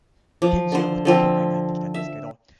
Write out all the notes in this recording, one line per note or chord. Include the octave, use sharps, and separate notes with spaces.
F3
D3 C5
D3 F3 C4
E5